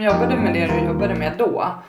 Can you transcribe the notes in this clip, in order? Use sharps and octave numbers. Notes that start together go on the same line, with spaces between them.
F2 F3 A#3 D#4 G4
G2 F3 C4
D#2 D#3 G3 F4 A#4
A#1 A#2 A#3